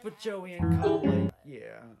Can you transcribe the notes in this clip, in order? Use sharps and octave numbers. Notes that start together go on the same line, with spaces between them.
F2 G#2 E3
E4 G4 G#4 G5
G2 F3 G3 G#3 C#4